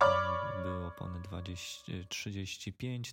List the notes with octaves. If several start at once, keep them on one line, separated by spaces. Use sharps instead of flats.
C#5 D5 B5 D6 F6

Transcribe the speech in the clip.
Tam były opony 20, 35,